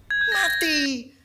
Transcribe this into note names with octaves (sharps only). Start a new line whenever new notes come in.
G#6
G6
A#6